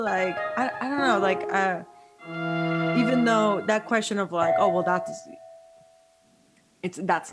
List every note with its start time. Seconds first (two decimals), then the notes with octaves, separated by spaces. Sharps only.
0.07 G#5
0.18 F5
0.37 D#5
0.61 G#5
0.74 A5
0.98 F4
1.23 G#4
2.24 E3 F5
4.42 E5 F#5